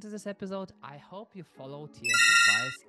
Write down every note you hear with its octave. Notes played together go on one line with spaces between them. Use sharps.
F6 A#6 B6 E7